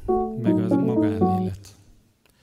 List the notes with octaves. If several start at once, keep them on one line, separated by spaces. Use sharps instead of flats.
A3 F#4
F#3 D#4
C#4
A3
D#4
F#3 F#4